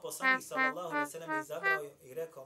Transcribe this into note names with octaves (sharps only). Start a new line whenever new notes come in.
C4
C4
D4
D#4
G4